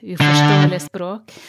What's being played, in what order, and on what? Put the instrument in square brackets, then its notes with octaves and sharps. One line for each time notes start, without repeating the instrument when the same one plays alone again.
[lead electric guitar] D3